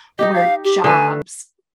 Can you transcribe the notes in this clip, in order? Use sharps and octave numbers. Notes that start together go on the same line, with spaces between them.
D#4 G4 D#5
F5
G4
D3 A3 B4 G#5